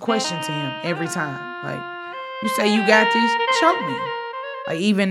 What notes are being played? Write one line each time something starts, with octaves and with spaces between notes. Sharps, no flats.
C4
D#4
F4
G4
F4
C5
C5
G#4
G4
A#4
A#4
C5
A#4
C5
A#4
C5
A#4
C5
A#4
C5
C#5
C5
C#5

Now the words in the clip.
question to him every time. Like, you say you got this, show me. Like even